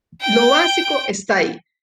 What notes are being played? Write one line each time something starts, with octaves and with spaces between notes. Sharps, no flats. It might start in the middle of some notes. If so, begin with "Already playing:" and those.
G5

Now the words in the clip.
Lo básico está ahí.